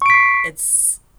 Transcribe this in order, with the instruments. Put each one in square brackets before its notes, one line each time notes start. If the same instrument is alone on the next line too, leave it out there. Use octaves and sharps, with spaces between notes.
[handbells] C#6
D7
B6
C7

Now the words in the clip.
It's